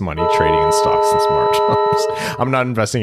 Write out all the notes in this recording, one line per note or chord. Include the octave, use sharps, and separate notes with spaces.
G#4 A4 D#5 A5 B5 E6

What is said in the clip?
money trading in stocks since March. I'm not investing